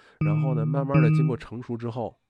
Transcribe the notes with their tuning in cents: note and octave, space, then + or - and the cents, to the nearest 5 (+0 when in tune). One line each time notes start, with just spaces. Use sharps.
D#3 -25
D#3 -5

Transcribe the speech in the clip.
然后呢，慢慢的经过成熟之后。